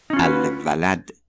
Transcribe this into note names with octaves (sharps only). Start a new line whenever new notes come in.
C#4 D#4 F4 F#4 B4